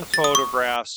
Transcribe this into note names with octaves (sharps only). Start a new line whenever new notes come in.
A6
D#6
C#6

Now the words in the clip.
the photographs,